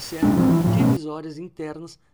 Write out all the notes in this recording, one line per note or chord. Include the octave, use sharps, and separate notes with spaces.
F#1 A#2 G#3 D4
A1 F3 A#3 C4
E3
A2 F3
B2 A3 B3 C#4